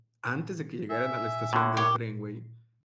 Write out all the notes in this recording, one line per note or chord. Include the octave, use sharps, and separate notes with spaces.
E5 G#5
A2 D3 C#5
G4 A#4 C#5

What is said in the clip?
antes de que llegaran a la estación del tren, güey,